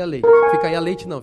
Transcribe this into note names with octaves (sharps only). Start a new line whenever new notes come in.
A#4
C#6
G#5